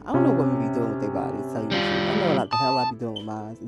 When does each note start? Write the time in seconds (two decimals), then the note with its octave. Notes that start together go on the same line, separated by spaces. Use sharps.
0.14 C3 C#4
1.71 G3 F4
2.53 A5 D#6